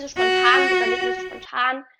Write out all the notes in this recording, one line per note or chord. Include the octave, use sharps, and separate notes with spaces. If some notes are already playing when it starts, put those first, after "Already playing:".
F#4